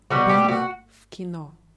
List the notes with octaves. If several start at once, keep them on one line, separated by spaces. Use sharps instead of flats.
B2 G3 F#4
G4
F#4